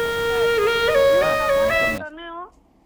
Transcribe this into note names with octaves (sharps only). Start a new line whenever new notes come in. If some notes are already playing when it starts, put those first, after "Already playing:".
Already playing: A#4
G#4
A#4
D#5
C#5
D#5
C#5
E5